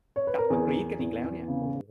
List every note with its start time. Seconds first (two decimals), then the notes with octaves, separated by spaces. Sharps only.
0.16 C#5
0.27 B4
0.38 A#4
0.50 E2 G#4
0.75 E2
0.99 E2
1.24 E2
1.48 C#3